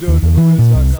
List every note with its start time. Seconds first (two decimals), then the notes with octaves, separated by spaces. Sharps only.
0.08 D#2
0.22 E2
0.37 E3
0.58 A#2
0.75 C2